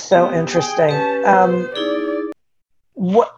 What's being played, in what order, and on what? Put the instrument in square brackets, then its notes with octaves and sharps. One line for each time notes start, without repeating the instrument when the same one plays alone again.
[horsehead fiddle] B3 C4 [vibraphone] G4
[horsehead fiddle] G#4 G5
[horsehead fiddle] C#4 A5 [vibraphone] G4 B4
[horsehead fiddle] B3 C5
[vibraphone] D#4 E4 G#4 [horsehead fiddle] D5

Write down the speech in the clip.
so interesting. Um, what